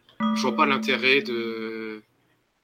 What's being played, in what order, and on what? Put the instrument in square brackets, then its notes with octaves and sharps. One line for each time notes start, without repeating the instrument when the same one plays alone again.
[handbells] A3 D#6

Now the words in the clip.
je vois pas l'intérêt de...